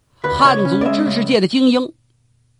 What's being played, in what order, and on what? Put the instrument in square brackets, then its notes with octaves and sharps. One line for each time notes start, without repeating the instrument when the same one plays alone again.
[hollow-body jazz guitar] D2 B4
D5
C#3 C#5
C#4
D5
G#3 E5
C#2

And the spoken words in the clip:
汉族知识界的精英。